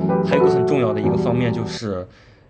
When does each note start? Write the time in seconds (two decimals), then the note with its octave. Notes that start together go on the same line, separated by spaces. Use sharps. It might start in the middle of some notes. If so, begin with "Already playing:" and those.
Already playing: F#2 E3 A3
0.09 G4 B4
0.31 B4
0.40 F#4 A4
1.04 E2 B2 G3